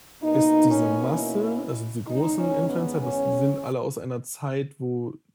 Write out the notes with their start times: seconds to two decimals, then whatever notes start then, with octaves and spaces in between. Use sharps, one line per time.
0.22 B2 A#3 D#4
0.69 C#4
1.15 E4
2.07 E2 C#3 G#3 D#4
2.39 C#4
2.69 B3
3.01 C#4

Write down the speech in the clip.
ist diese Masse, also diese großen Influencer, das, die sind alle aus einer Zeit, wo